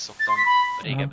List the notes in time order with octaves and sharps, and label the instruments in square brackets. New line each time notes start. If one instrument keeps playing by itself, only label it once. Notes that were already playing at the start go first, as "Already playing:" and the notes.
[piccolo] A6
C6
B6
B5